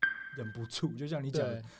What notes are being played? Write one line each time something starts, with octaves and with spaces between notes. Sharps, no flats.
G6